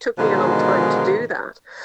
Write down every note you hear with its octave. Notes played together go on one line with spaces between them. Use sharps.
G#2 B2 D3 D#3 F3 G#3